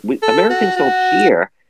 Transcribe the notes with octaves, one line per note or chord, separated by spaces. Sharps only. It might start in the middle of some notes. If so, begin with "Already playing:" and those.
A4
F#4
F#4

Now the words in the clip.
We, Americans don't care